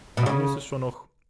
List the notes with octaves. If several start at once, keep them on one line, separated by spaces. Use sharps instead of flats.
B2
C#3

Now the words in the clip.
dann ist es schon noch